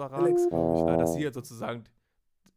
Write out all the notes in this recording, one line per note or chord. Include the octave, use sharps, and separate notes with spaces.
F4
E2